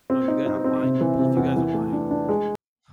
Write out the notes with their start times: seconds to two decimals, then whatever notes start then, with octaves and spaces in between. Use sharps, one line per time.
0.10 C4
0.28 D#4
0.46 D#4
0.64 C4
0.83 C3
1.01 E3
1.19 C3
1.37 E2
1.56 E3
1.74 A3
1.93 D4
2.11 D4
2.29 G#3